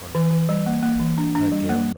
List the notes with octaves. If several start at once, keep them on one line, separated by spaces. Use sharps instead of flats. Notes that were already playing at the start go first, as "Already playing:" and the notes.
E3
E3
G3
A#3
A#3
E3
D4
D4
G3
A#3